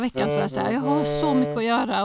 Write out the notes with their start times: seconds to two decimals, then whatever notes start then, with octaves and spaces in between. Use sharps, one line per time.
0.16 C3
0.24 D3
0.51 C3
0.79 D3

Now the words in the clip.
veckan så var jag så här, jag har så mycket att göra